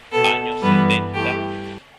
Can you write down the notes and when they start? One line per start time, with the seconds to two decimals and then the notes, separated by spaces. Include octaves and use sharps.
0.11 B2 B3 A4
0.61 G2 E3 G3 B3 B4
1.13 E3 A3 G4